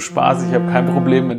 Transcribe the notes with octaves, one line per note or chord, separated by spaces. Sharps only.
F3